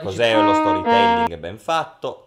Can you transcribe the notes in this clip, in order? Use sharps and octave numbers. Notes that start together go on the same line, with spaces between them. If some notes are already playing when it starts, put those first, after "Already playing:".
D#4
A#3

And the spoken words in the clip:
Cos'è lo storytelling ben fatto?